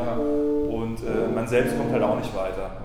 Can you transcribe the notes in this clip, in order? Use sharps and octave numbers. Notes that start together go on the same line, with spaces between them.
D4 A4
B2 D#3 E3 G#3
D3 E3 A#3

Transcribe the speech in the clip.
Ja. Und äh, man selbst kommt halt auch nicht weiter.